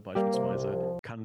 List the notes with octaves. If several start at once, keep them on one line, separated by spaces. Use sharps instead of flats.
G3 A#3 G4
C3
C2
F3